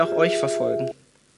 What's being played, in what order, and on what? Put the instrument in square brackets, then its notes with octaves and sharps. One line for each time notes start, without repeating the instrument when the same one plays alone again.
[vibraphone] F4 G4 G#4 E5